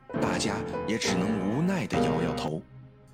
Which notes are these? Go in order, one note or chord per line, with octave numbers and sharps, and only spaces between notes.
B4
F1 D#2 D3 F3 A3 C5
A4
B4
A#1 A#2 G3 A#3
C#2 B2 G3 A#3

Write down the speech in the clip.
大家也只能无奈地摇摇头。